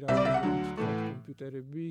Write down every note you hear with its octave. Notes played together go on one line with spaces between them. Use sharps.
C2 C3 G3 E5
D5
E5
F#5
D2 D3 F#3
A2 E3 A3